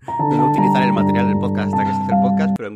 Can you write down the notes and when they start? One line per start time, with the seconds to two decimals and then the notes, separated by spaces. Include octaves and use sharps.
0.08 A#5
0.19 D3 A5
0.39 A5
0.58 G3 A#5
0.96 G2 A#5
1.34 G2
1.73 C3 A5
2.12 G3 F5